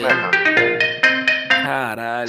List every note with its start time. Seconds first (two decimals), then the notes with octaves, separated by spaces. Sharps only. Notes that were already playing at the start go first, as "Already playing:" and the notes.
0.10 F3 C5
0.33 G4
0.45 D#4
0.57 A#1 F4
0.80 D#5
1.03 C4 D#5
1.28 D#5
1.50 C4 F5